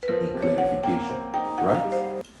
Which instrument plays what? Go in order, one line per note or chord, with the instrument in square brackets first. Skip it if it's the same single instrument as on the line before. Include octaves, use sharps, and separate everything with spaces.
[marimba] B4
[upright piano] F3 [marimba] A#4
[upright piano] C3
[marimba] C#5
[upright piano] C#4 [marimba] F#5
[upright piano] A#3 [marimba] G5
[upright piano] C4
[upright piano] D#4 [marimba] G5
[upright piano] D#4 [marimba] F#5
[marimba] F5
[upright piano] G3
[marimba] C5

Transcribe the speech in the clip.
in clarification, right?